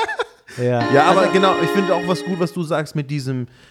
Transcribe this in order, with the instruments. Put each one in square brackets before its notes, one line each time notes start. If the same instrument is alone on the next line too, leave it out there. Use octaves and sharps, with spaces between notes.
[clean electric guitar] D4 [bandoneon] F4 [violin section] G#4 A#6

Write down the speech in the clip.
Ja, Ja, aber also, genau, ich finde auch was gut, was du sagst mit diesem,